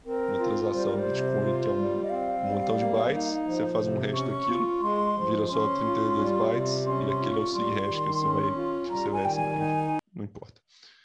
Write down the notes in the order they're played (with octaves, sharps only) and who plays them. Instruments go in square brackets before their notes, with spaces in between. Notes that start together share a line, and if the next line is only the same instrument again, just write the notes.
[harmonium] C4 [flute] A#4
[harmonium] F4
[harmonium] G3 [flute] C5
[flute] A#4
C5
[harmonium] C3
F4
G3
[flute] D#5
[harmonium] C4 [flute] F5
[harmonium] G3
A#3
D#4
F3
C3
[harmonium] C#4 [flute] C#6
[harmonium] F4
[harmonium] G#3 [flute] C6
[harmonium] F3
[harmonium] C#4 [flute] C6
[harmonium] F4
G3
C3
[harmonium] C#4 [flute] C6
[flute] C6
[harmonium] F4
[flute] C#6
[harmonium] G3 [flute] C6
[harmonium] D#3
C#4
F4
[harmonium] G3 [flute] A#5
[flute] G#5
[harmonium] D#3 [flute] G5
[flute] G#5
[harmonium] D#4